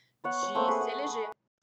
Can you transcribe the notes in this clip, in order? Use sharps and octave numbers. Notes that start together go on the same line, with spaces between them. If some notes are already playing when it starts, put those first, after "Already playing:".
B3 C#5 F#5
C#5 G#5
A3 A#3 C4
A3 G#4 B4
F#5
D#6